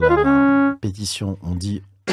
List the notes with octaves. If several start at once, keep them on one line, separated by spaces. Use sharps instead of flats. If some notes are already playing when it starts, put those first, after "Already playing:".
B4
F4
G#4
C#4